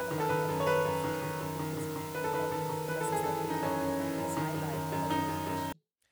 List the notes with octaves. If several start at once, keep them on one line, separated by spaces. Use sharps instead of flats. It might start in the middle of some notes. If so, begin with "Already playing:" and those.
Already playing: F#2 B4
D#3
A4
D#3 B4
F#2
C#5
F#2 B4
F#2
D#3
D#3
F#2
D#3
D#3
D#3
F#2 B4
A4
D#3 B4
D#3 A4
D#3
E3 B4
A4
F#2 G#4
E3 A4
F#2
D#4
F#2 C#4
F#2
E3
F#2
D#3
F#2
F#2
F#2
F#2 D#4
F#2
F#2